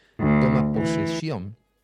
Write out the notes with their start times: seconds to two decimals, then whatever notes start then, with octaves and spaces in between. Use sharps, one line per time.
0.19 D2
0.75 E3